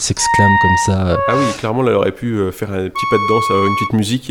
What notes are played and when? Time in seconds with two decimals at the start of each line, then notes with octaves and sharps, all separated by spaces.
0.20 A#5
1.11 C#5
2.96 C#6